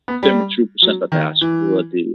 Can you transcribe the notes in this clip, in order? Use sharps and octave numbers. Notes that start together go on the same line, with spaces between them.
B3
G3
F#3
D#3
E3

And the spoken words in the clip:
25 procent af deres hvad hedder det,